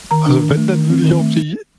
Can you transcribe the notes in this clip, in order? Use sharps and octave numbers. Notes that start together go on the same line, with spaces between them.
D#3 A#5
D4
D#3
A3
D#3
C4
D#3
A3